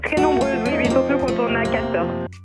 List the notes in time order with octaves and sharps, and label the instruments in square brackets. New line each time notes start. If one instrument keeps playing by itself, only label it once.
[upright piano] A3 [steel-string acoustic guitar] F#4
[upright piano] A3 [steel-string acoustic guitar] F4
[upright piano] F3
[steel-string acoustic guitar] C#4
[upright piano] D#4
[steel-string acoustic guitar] A#3
[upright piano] F3 [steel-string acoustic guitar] C4
[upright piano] F3
[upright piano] F3 [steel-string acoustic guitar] A3
[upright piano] C3
[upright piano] A#3 [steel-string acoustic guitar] C4
[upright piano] A#3
F3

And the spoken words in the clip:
très nombreuse, oui, mais surtout quand on a quatre sœurs.